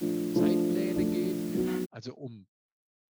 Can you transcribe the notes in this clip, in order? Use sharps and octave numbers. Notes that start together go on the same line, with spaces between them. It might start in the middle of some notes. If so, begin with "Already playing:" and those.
Already playing: F3 A3 D4
F3 A3 D4
F3 A3 D4
F#3 B3 D#4